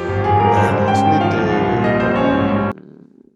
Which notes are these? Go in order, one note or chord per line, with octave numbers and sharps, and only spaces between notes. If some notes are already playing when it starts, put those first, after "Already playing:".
Already playing: F2 F3 G4
G#1
G#1 G#4
G2 A#4
G3 C5
G#2
C#4 G5
D#3
F3 F5
C2
C2
A#2
G3 D#5
A#1 C5
C#4 C#5
G#2
G3